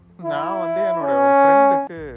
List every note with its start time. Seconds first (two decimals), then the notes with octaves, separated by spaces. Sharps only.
0.23 E4
1.02 C#4